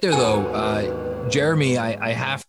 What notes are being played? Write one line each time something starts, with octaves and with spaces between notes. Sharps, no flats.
D#2 G#2 D3 F#4 A4 B4 G#5